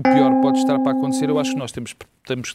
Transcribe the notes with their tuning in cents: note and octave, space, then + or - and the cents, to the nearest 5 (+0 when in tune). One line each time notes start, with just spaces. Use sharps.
C4 +0 G#5 -35